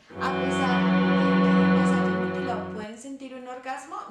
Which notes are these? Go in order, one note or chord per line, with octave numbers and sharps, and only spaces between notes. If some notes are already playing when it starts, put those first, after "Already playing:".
F#2 E3 F#3